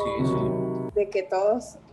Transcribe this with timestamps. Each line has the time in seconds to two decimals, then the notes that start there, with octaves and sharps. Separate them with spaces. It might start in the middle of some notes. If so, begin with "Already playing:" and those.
Already playing: B5 C#6
0.19 C3 D#3 F#3